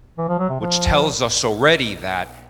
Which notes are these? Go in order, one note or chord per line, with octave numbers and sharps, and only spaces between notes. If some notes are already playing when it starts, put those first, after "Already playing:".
E3
F3
F#3
C3
F3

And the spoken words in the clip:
which tells us already that